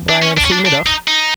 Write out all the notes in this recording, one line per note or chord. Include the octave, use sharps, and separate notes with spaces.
D4
C#4
D4
C#4
D4
D4
D#4
D#4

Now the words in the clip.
Brian, hele goedemiddag.